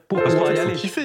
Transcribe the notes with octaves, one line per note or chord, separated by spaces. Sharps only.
F4 G#4 A4 C5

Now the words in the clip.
pour Parce pouvoir y aller, kiffer.